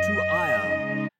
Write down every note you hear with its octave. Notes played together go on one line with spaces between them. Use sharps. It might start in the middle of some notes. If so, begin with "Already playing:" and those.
Already playing: F#2 D#5
C#3 G#3 D#4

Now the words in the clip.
to ire.